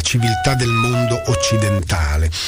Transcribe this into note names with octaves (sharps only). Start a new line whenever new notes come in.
F#5
D#6
E5
C#5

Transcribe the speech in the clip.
civiltà del mondo occidentale